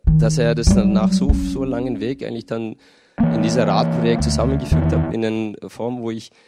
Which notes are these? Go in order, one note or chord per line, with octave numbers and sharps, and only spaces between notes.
D#3
F#3 G3
C#4
E3 A#3
D2
E2 D#3 E3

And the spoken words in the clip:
dass er das nach so, so langen Weg eigentlich dann in dieser Radprojekt zusammengefügt hat, in einer Form, wo ich